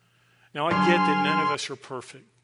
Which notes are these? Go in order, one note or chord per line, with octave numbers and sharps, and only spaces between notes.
G2 F#3 G#5 C6 F6